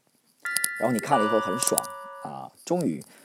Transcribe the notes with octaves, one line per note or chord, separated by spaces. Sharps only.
F6 A6 B6
C#5 A#5 B5 D6 F#6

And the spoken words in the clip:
然后你看了以后很爽啊，终于